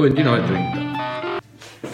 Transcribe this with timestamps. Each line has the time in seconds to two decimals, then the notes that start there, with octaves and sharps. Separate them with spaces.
0.18 B3 E5
0.36 F3 G3
0.56 G5
0.74 D4
0.95 D#5 A5
1.23 F4 G4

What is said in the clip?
29 e 30.